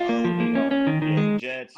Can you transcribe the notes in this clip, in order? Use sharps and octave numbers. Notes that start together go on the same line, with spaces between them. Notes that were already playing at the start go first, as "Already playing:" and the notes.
Already playing: F4
A#3
F3
A#3
C#4
C#4
D#3
D#3
G#3